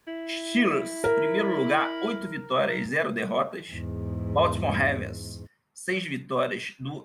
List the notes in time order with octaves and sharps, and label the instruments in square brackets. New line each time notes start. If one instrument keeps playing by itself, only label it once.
[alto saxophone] E4
[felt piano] A#4
[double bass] E2 G#2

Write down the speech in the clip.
Steelers, primeiro lugar, oito vitórias, zero derrotas. Baltimore Ravens, seis vitórias,